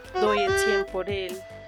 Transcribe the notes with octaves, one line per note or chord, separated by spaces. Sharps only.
F#4
C5
F5
G4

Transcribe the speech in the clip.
doy el 100 por él.